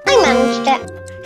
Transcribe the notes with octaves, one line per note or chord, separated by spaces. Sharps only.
G4
C5
A#3